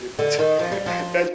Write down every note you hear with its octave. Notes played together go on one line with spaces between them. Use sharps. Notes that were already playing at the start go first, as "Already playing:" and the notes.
D3
D#3
F3
G3
F3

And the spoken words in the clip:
не будет. Опять